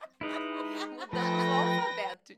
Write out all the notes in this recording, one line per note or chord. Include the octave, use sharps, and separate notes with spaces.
G#3 D#4 E4 B4
F3 A3 B4 G5 A#6